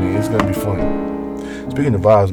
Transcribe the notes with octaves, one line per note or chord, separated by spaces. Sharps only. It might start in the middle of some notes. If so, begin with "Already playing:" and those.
Already playing: C#2 C#3 F3 E4
D#4
D4
A3
C#2 C#3 F3 G#3
F1 F2 C3